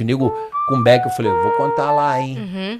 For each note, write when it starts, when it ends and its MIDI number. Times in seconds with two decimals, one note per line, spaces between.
0.21 0.46 69
0.54 0.85 86
0.86 1.16 78
1.26 1.86 70
1.88 2.22 81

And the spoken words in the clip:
O nego com beck, eu falei, vou contar lá, hein?